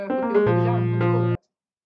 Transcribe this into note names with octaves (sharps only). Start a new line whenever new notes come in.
C4
A#3
G#3
A#2 F3
F3